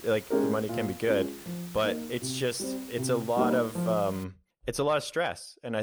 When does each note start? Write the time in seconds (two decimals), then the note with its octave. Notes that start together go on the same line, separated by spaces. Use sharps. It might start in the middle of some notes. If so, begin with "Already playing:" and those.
0.30 G#3 C#4 G4 A#4
0.69 A#2
1.07 G#3 C#4 F4
1.46 F3
1.84 A#3 D#4 A#4
2.22 C3
2.60 G3 C4
2.98 C3
3.37 G3 A#3 D#4
3.75 F3